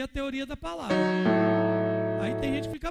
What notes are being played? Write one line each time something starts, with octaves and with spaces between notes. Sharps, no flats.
F#3 D#4 C#5
A2